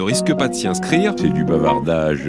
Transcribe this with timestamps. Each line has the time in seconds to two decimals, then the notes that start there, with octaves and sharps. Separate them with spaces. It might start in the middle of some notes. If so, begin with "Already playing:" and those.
0.11 F#3 D#5
0.29 D#5
0.37 B3 F4 F5
0.65 F#3 F#5
0.92 B3 F4 F5
1.19 F#3
1.46 B3 F4
1.66 A#5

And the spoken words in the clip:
risque pas de s'y inscrire. C'est du bavardage